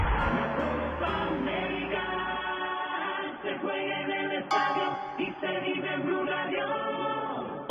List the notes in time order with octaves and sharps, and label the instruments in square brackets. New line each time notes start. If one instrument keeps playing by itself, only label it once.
[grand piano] D2 A#3 C#5 C6 F6
D#1 C5
A1 F#3 G4 D#6
[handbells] G5 G#5 C#6 D#6 G6